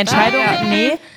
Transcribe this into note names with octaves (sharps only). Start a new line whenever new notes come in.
G4
F4
G4
G4
F4
F4
D#4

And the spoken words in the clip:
Entscheidung, Ja. nee,